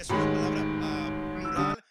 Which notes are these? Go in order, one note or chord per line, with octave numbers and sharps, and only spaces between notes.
A1 G#2 D#3 G#3 B5
E6
D3 G3 D#6